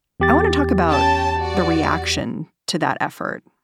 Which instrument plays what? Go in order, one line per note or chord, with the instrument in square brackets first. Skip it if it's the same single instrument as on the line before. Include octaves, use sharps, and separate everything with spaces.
[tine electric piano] E2 G4 A6
[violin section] C#4 G5 A5
F#4 D5